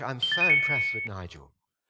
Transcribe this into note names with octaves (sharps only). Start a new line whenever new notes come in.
G7
A6
D#7
C#7